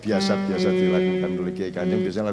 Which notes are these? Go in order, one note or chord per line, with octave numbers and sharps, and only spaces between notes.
G3
F#3
F#3